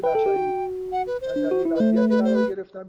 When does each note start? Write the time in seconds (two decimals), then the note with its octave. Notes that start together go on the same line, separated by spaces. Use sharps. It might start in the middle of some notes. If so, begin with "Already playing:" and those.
0.03 B4 G5
0.15 A4
0.26 G4
0.36 F#4
0.92 F#5
1.07 B4
1.21 C5
1.36 D4
1.51 F#4
1.65 E4
1.75 B4
1.80 A3 C5
1.95 B4
2.09 B4
2.24 C5
2.35 B4